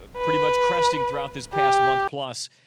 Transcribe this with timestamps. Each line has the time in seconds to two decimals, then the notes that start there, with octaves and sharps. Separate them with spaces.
0.17 B4
1.54 G4